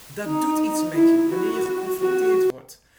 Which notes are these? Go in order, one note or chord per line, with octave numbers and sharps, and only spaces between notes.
D#4
E4
F#4
F#4